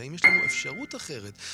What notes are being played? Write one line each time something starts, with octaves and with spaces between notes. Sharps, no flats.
C7